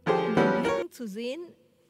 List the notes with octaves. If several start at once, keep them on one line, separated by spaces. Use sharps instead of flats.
D3 F3 G4 G#4 C5
F3 G3 B3 C#4 E4 F#4
A#4 C#5